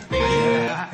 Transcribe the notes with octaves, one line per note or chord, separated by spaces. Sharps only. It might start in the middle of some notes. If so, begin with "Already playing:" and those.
C5
A#2 A#4